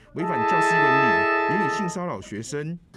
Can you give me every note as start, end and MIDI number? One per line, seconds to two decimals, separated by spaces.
0.19 1.93 64
0.19 1.93 68
0.19 1.93 69
0.19 1.93 75
0.19 1.93 76
0.19 1.93 81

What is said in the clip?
违反教师伦理，言语性骚扰学生。